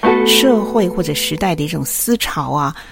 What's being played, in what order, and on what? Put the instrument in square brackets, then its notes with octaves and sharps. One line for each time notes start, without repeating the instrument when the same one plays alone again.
[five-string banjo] A3 B3 F#4 A4